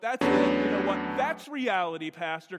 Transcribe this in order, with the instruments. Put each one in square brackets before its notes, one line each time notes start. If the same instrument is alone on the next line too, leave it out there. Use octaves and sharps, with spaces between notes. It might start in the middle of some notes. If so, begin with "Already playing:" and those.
[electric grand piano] E2 F#3 A3 B3 C#4 D4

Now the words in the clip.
That's it. You know what? That's reality, Pastor.